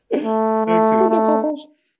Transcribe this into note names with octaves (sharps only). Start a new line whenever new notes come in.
A3
A3
A3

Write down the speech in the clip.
Έτσι. Πού είναι ο χώχος;